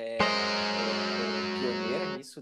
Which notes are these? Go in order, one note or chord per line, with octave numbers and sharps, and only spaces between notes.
F#3 G#3 A#4 C5 D#5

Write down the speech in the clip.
é uh, uh, pioneira nisso